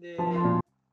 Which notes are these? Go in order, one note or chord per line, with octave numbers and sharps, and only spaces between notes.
F3 A5
C6
A#2